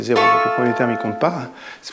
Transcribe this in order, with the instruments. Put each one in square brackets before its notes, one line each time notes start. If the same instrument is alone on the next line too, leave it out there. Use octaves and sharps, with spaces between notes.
[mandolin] F4 A4 E5 C#6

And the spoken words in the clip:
0. Donc le premier terme il compte pas. C'est